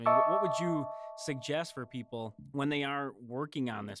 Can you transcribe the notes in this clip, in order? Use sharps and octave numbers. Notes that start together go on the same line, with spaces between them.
D#5 E5 A5 C#6 D6 E6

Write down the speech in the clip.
I mean, what, what, would you suggest for people when they are working on this